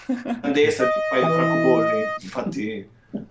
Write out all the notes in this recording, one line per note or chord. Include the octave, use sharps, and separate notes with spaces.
D#5
E3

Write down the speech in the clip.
Destra di un paio di francobolli, infatti